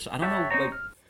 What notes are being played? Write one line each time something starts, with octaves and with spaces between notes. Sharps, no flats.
G4 C#5 E5 F#5 A5
C4 D#4 C5 C#5 A#5
F6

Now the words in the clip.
So I don't know. Like